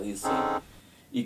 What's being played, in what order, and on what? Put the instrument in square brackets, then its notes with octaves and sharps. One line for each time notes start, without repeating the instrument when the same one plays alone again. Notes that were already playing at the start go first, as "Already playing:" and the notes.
[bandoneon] D3 C4 C#4 D#4 G#4 A4